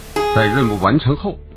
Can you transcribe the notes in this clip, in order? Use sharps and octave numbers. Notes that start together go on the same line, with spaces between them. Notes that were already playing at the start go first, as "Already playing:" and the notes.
G#4